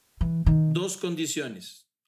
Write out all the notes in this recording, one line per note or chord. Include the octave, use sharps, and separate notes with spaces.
E3
D#3